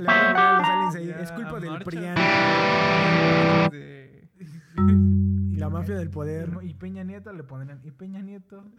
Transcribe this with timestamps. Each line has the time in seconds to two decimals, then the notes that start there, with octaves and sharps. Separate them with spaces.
0.08 A#3 B3 C5 C#5 E5
0.35 G4 F#5
0.60 D4 A#5
2.17 E3 G3
4.78 F#2 G3 E6